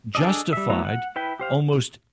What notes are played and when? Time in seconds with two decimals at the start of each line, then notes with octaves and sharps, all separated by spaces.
0.15 D4 G#4 A4 D5 D#5
0.53 G3 E5
0.70 F#3 A3 B3 E4 A#5
0.85 F#5
1.16 E4 B4 G5
1.40 G4 C5 F5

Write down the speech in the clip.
justified, almost